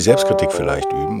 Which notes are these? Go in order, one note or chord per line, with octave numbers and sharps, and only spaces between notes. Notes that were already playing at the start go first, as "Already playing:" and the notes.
G3
F2
G4